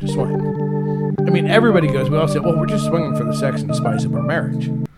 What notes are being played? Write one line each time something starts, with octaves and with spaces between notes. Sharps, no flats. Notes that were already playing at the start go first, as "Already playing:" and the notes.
Already playing: D3 G3
A#4
G4
A4
G4
A4
D3 G3
D3 G3 G4
F4
D5
D3 G3 C5
D5
D3 A3 D#5
D3 A3
C3 D#3 A3 D#5
F5
D5
C3 D#3 A3